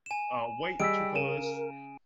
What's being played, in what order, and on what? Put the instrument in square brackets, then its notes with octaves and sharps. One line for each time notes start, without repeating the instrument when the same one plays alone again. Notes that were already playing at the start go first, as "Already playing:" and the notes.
[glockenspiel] G#5 E7
[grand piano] G3 G4 G#4 [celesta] D#5 E6 B6 [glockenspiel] D7
[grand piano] C#3 [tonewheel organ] A#4 [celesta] D#7 E7